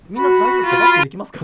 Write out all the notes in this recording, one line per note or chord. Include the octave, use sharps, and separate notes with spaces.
F#4 B5
F4